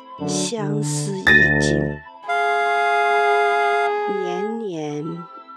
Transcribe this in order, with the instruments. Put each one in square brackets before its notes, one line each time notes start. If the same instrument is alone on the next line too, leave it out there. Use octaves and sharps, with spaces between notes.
[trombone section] F#2 D3
D3
[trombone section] D2 [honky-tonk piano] A6 A#6 D#7
[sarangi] G#4 [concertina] F5